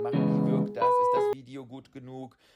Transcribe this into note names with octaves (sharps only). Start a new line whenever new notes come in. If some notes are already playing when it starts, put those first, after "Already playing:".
Already playing: G#4
C#3 E3 G#3 B3
B4
G#4